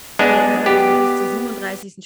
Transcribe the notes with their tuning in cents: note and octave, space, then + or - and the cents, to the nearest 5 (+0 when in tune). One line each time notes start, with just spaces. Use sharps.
G#3 +0 B3 +0 D4 -5
B3 +0 G4 +0